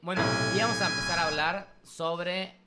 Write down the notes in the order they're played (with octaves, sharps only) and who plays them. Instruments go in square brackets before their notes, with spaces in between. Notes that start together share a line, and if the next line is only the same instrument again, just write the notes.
[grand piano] B1 A2 C3 [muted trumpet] G#5